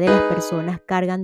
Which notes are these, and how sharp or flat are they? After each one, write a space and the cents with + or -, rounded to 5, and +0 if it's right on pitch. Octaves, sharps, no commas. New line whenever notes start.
D#4 +0 G#4 +0 B4 +0